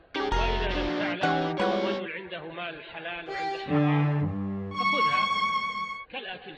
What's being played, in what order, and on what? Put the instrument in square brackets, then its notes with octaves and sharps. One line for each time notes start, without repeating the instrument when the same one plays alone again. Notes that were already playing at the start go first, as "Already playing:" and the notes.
[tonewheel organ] C#4 [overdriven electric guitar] D#4 G#4 [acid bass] G4
[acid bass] F1 [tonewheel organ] F#4 [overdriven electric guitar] G#4 E5 [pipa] A#4
[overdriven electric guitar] F3 D4
[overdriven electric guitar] E3 [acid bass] C#4 [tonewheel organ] D#4 G4 [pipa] F#5
[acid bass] G3 [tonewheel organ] G#3 E4 F4 [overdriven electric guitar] B3 C#5 [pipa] B4 F#5
[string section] G4
D3
G2
C#6